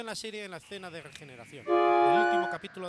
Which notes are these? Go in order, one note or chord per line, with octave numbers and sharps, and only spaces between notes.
F4 G#4 D5 G#5
F#6